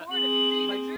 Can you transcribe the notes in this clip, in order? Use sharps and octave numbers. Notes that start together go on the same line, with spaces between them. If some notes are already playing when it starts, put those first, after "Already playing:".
C4 G#4 F#7